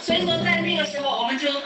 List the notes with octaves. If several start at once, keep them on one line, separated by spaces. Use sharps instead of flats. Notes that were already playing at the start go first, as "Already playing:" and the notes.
A#3
F#3
C3
G3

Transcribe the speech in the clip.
所以说在那个时候，我们就